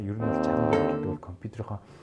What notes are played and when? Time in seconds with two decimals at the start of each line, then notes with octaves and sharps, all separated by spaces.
0.20 D#2 C4
0.73 D3 A#3 A4